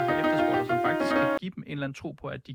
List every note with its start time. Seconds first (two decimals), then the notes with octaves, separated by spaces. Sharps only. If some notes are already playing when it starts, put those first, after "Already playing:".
Already playing: F4 G4
0.08 D#4
0.24 D#4
0.39 F4
0.54 G4
0.69 F4
0.85 D#4
1.00 C#4
1.11 D#4
1.16 C#4